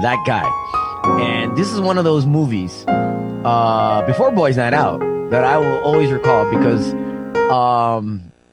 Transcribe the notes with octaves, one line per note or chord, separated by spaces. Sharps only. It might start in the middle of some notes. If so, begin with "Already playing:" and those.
Already playing: G#5
C6
C#6
D#6
G#2 D#3 F#3 C4 C#6
A#2 F3 G#3 C4 F5
F5
D#5
C#5
D#5
C#5
C3 F3 C4 A#4
G#4
A#4
G#4
A#4
A#4
G#4
A#4
C#3 G#3 C4
A#4